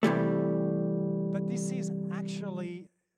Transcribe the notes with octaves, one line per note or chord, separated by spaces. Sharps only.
C3 E3 G3 A3